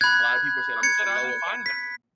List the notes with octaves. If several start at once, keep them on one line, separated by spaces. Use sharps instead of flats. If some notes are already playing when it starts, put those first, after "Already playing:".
B5 F#6 G#6
G#6 C#7
B6